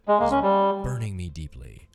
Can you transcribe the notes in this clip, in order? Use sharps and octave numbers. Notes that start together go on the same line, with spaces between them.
G#3
A#3
C#4
G3